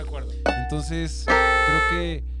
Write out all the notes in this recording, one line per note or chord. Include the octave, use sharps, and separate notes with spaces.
F#5 A5
C4 G4 A4 A#4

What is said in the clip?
de acuerdo. Entonces, creo que,